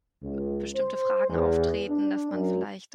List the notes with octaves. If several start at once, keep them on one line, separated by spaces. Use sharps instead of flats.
C#2
C5
E2
D4
F#2